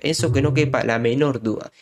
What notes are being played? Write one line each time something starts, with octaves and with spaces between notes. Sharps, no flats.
A#2
B2
F#2
C3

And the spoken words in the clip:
Eso que no quepa la menor duda.